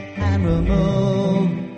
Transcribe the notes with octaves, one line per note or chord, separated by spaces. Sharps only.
F#2
A1
E3
C3
F3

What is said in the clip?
and remove